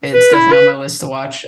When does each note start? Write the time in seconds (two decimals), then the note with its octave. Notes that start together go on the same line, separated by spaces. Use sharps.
0.14 B4
0.33 E4
0.52 B4